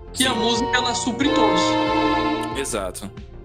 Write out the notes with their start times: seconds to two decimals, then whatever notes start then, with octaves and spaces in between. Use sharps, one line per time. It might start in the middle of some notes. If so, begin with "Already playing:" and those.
0.22 A#2 F#4 A#4
1.23 D#4 F4 A4 C5